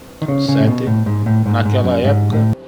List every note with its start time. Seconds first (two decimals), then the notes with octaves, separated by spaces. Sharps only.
0.22 D#3
0.28 C#3
0.48 C#3
0.60 A2
0.67 B2
0.87 A2
1.06 G#2
1.26 A2
1.46 G#2
1.65 G#2
1.84 F#2
2.04 G#2
2.33 A2